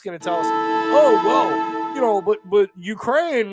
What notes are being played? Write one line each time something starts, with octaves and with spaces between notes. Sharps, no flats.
E4 A4